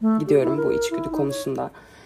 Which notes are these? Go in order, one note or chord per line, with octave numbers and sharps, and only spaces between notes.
A3
G4
E4
A#4
E4
D#4
C#5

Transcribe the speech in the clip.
gidiyorum bu içgüdü konusunda.